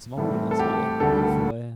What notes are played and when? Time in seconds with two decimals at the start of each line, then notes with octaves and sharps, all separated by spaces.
0.18 A2 E3 G3 C4 A4
0.51 A4
0.59 G4
1.00 D2 D3 G3 A4